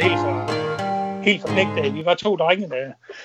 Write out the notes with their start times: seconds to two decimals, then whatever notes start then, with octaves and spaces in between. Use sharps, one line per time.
0.01 G#2 D4 F4
0.48 D#3 A#3 D5
0.79 G3
1.46 G#2 D3 G#3